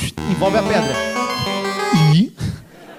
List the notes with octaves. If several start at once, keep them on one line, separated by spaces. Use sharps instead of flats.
D#2
G3
A3
G6
C#5
B3
C6
G3
G4
G#4
C#6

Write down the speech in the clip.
envolve a pedra. E?